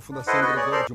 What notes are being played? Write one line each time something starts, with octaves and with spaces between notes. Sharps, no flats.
D4
E4 A4 B4 C5 D#5 F#5
B3 F#4 D#5
G#4 C#5 D5
A4 A#4 C5 D5